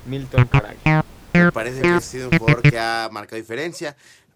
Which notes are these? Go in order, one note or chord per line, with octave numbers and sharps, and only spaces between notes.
B2
C#3
D#3
F3
F3
E3
D3
D3